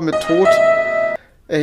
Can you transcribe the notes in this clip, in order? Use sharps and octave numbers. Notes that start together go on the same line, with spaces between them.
D#5
E5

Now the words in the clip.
mit Tod, ey,